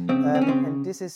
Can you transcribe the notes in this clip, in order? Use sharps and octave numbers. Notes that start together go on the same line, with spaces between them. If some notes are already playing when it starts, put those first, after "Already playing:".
Already playing: F2
C#3 C4
C4
C#4
C#3 C4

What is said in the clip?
Um, and this is